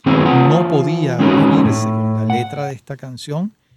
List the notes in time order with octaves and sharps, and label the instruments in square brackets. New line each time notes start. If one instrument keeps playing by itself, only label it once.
[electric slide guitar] D#3 F#3 G#3 B3 C4 E4
E3 F4 F#5
G#3 C4 C#4 D#4 F#4 A#4
A2
F#5